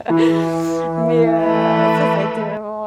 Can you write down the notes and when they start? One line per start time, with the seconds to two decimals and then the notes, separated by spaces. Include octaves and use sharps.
0.10 E3
1.41 A3 B4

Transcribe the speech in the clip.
Mais euh, ça, ça a été vraiment.